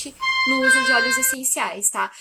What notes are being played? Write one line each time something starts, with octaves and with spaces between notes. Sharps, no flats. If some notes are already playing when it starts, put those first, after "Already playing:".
C6
C5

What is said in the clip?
no uso de óleos essenciais, tá?